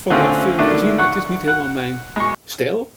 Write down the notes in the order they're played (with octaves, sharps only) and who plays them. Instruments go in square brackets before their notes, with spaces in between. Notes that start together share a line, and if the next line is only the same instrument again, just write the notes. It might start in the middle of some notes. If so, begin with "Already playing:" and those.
[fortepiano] D3 A3 C4 C#4 F4 G#4
D3 D#3 A3 D4 E4
F#5 C#6
F#5
G#3 C#6